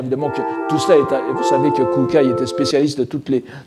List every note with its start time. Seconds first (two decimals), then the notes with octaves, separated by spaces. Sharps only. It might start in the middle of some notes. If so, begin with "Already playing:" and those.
0.19 E4 G4 A#4 A5
0.58 E4 G4 A#4
0.67 D6
0.76 C6
0.86 D6
0.94 E4 G4 A#4 C6
1.27 G5
1.32 F4 A4 C5 A5
1.70 F4 A4 C5
2.08 F4 A4 C5
2.47 F4 A4 C5